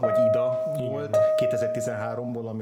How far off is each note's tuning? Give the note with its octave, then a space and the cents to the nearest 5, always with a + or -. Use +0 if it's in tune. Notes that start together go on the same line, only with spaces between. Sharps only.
D#5 +35
D#5 +5